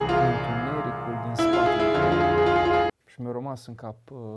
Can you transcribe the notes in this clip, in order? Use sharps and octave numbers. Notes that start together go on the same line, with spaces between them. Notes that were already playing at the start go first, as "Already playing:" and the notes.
Already playing: C2 C3 E3 G#4
F4
E4
F4
G#4
E4
F2 D3 F3 F4
G#4
F4
G#4
F4
G#4
F4
G#4
F4
G#4